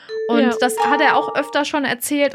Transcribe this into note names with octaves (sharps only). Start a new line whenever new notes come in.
A4
A#4 G#5 D6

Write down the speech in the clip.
Und ja. das hat er auch öfter schon erzählt.